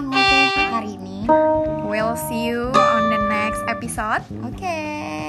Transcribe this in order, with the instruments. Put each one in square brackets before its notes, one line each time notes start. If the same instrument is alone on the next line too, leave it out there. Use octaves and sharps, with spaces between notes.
[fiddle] G4
[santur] D#4
[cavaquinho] D5 D#6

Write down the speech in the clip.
ngoceh hari ini. We'll see you on the next episode. Oke,